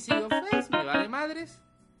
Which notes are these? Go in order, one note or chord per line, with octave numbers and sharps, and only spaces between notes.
D4 E4
C#4 D#4
B3 C#4
D#4 F4
C#4 D#4